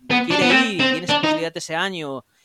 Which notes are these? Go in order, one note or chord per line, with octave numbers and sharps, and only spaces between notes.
B3
D4
B3
C4
C4
D4
D#4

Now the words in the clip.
quiere ir y tiene esa posibilidad ese año